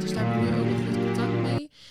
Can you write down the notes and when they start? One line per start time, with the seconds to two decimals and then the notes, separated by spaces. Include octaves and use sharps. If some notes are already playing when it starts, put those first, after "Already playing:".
Already playing: D#3 F#3 A3
0.20 A#2
0.55 F#3 A#3 D4 G4
0.91 A#2
1.26 D#3 F#3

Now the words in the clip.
Dus daar heb ik Oh nu ja. ook nog goed contact mee.